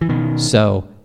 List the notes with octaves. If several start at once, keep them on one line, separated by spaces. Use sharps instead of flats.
E3
B2 D#3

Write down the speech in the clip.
So